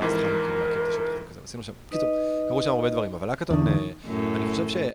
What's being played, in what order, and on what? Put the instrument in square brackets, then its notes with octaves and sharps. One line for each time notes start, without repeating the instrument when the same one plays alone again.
[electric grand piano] F2 G#2 E3 [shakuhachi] A#4
[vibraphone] D#4 B4 D#5
[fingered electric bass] E2 D3 [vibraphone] D#4 C#6
[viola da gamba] F#2 A2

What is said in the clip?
ואז התחלנו כאילו להכיר את השטח וכזה, ועשינו שם, קיצור, קרו שם הרבה דברים, אבל האקתון, אה, אני חושב ש...